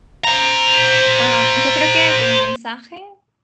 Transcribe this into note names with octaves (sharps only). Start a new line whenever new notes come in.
C5 A#5